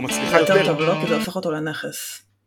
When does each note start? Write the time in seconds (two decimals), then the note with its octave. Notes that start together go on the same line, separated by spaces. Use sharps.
0.10 A3 D4
0.32 C2 D5
0.51 D#3
0.81 D#3
1.07 A3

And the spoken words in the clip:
זה יותר טוב לו, לא, כי זה הופך אותו לנכס.